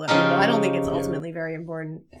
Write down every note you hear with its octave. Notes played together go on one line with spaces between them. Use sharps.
C#3 F3 D#4 G4 A#4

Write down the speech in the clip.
that we will. I don't think it's ultimately very important.